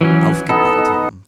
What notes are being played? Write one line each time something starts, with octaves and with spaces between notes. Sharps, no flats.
E3 F#3 C#4
B3 D#4 A4
D#5